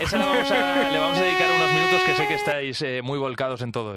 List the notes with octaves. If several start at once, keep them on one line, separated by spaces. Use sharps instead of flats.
C#4
F#4
G#4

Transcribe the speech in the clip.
esa le vamos a dedicar unos minutos que sé que estáis eh, muy volcados en todo